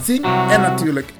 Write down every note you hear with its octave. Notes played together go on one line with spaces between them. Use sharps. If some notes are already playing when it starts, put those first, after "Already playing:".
C2 C3 F#3 F#4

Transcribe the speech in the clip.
Singh. En natuurlijk